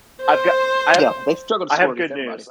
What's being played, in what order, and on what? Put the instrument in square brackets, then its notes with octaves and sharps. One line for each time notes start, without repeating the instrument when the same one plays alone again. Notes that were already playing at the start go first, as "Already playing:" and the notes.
[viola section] C5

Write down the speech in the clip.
I've got. I have, they struggled to I have good news.